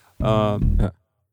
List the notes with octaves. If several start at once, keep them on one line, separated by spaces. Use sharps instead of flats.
B2
D#1